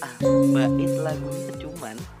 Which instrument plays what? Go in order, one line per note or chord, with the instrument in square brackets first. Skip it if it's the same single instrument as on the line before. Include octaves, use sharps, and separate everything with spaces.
[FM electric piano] C#3 C#4 C5